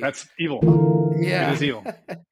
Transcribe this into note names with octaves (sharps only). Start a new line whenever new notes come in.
D3 E3 A3 F4 A#4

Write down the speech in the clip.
That's evil. Uh, yeah, it is evil.